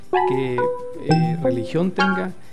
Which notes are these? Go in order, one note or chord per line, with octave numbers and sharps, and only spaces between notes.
F#4 G#5 A5 B5
B4
D#3 E3 G5 E7
C4
G#5 C#6 F6 G6